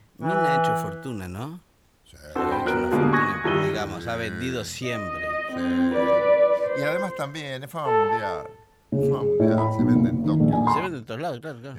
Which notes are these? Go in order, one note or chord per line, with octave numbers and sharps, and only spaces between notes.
E3
C4 D4 E4 F#4 A4 C5
C5 G5 B5
F#3 B3 A#4 F#6 D7
B2 D3 G3 G#3 A#3 B3
G#5 C#6 D#6 F#6 G#6 A#6
G2 D#3 G3 E4 D#7 G7
D#5
C4
B4 D5
C5
A4
C#3
G#4
A2
B5
B1
F#1
D#3
A#1
G#5
C6